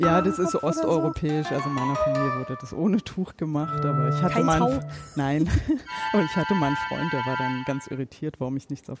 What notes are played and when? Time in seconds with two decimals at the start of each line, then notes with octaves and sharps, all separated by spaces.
0.03 E6
1.29 G5
1.45 F4
1.59 C#6
1.77 B5
1.95 D#5
2.15 D5
3.63 D3 E5
5.85 A5 B5 F6 G6 C#7